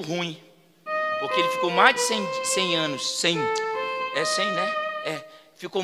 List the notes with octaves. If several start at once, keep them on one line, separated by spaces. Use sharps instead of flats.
D#5
C5
B4
C5
A4
C5
D#5